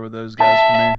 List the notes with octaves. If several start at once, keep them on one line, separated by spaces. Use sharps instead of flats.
E5 A5